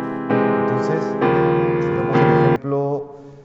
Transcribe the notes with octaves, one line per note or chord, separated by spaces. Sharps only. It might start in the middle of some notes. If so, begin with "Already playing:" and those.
Already playing: C3 E3 G#3 C4
C3 E3 G#3 C4
D#2 C#3 F3 A#3
D#2 C#3 F3 A#3